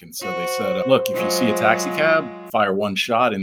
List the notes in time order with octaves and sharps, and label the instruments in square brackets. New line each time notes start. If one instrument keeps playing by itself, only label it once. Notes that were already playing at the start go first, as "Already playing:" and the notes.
[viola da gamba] F#4 [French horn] C5
[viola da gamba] F#3 G#3 F4